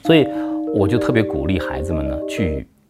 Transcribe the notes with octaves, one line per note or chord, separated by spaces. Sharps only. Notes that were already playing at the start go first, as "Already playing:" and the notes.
D#4 F5
D5
D#4
D#4
A#4
D#4
G4 D5
G4
G4
G4
C5
G4
D#4 D#5
D5
G4
A#4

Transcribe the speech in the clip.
所以我就特别鼓励孩子们呢，去